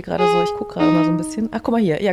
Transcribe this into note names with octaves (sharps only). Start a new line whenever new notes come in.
G#4
D#4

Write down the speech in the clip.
gerade so, ich guck gerade mal so ein bisschen. Ach, guck mal hier. Ja,